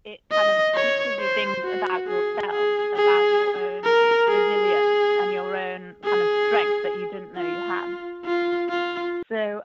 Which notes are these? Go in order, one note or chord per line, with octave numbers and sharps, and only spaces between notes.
D#5
C#5
C5
F#4
G#4
G#4
G#4
A#4
G#4
G#4
F4
F4
F4